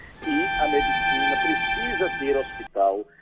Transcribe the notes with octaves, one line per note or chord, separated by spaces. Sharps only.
G5 A5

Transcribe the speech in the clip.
e a medicina precisa ter hospital